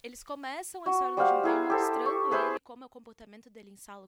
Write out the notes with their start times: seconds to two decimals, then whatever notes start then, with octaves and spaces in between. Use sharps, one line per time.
0.86 F#4
1.17 G3 C5 F5 F#5
1.43 E4 G#4 A#5
1.70 G4 A4 C5
2.06 C#6
2.31 G#4 B4 C5 E5